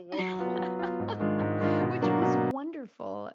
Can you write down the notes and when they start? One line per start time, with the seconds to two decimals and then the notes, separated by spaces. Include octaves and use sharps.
0.18 F#3
0.39 B3 F4
0.59 F#3
0.79 B3 F4
1.00 G#2
1.20 D#3 G#3 D4 F4
1.40 G#2
1.60 D#3 G#3 D4 F4
1.81 B2
2.01 F#3 A#3 D4 F#4
2.22 B2